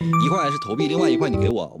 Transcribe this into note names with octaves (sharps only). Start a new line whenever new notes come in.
E3
D6
G4
E4
G4
G2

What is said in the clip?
一块是投币，另外一块你给我。